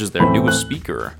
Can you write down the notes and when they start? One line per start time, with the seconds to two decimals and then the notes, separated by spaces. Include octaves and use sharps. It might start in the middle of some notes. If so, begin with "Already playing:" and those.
0.19 A2 E3 A3 C4 B5
0.48 F#6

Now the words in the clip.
as their newest speaker,